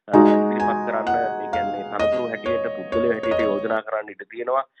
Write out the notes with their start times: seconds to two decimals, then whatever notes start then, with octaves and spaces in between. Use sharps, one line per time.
0.13 G#3 D#4 F#4 A#5
0.60 G#5
1.07 F#5
1.53 F5
1.99 D#5
2.46 C#5
2.92 C#5
3.23 C#5
3.31 D#5
3.39 C#5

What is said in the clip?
ඉදිරිපත් කරන්න ඒ කියන්නේ තනතුරු හැටියට පුද්ගලයෝ හැටියට යෝජනා කරන්න ඉඩ තියෙනවා.